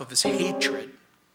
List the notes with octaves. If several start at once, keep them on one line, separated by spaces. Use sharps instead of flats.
G3 G#3 C4 C#4 G#4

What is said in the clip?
of his hatred